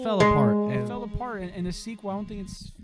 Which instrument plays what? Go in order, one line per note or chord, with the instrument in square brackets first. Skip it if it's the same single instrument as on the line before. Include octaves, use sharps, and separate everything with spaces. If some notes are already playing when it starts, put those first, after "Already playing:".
[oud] G#3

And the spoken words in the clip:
it fell apart. It fell apart, and, and the sequel. I don't think it's.